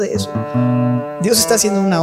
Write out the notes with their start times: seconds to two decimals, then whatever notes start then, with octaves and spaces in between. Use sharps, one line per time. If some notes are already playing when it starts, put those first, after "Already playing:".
0.15 G2 D3
0.35 A2
0.54 B2
1.33 E3
1.63 G3